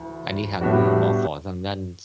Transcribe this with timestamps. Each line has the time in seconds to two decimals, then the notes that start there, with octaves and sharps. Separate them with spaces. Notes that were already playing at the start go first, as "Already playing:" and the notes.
Already playing: D2 E3
0.61 A2 G3 B3 D4 F#4